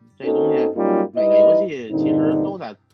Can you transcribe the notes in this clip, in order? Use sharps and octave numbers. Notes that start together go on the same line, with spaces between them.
A#3 C4 C#4 D#4 F#4 A4
F#3 G3 A#3 C#4 D#4 F4
G3 D#4 E4 B4 D#5
E2 G2 A#2 D3 C4 D#4